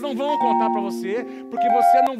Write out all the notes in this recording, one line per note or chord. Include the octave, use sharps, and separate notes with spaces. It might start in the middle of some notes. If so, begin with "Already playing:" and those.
Already playing: A#3 F4
A#5
A#3 F4 G5
C4 G4
F5
G5
F5